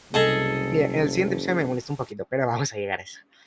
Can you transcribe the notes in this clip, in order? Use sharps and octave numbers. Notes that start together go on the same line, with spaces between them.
F#1 C2 G#4 A4 D#5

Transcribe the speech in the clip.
Y en el siguiente episodio me molesta un poquito, pero vamos a llegar a eso.